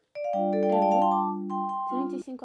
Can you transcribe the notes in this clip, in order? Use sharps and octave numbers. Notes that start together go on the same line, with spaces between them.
D5
F5
G3 D4 F4 D5 G5
A4 D5
D5 G5
F5 A5
D5 G5
F5 A5
G5 C6
A5 D6
G5 C6
G5 C6
G3 D4 F4